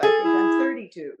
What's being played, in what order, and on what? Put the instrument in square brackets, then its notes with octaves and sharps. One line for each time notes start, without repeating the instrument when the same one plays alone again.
[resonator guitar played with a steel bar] G#4 [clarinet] A4
[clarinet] E4